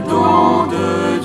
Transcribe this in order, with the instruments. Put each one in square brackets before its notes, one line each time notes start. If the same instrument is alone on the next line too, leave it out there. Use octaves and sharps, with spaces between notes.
[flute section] D#6
A5
C6